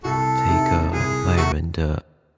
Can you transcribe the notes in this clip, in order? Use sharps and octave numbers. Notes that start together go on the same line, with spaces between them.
C2 F#4 A4
C3 D#3
C2 G#4
C3 A3 F#4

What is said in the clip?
这个脉轮的